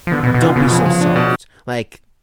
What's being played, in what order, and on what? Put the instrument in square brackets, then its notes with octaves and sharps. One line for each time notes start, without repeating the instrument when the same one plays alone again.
[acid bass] F3
[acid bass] D3 [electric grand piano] B3
[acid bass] B2
[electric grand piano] B3
[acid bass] B2
[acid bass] D3 [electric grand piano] F4
[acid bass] C#3 [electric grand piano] B3
[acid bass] B2 [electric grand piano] F3
[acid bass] C#3
[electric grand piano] F3
D4
B2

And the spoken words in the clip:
"Don't be so soft." Like